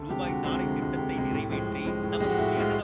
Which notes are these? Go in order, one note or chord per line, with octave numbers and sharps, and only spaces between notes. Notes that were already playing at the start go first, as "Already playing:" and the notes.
Already playing: D2 A4
C3 F3 G#3 G4
D2 F#4
C3 F3 G#3
D2
C3 F3 G#3
D2 G4
C3 F3 G#3
A2
F3 G#3
A2
F3 G#3
A2
G#4
F3 G#3 F#4 G4
A2 E4
F3 G#3 F4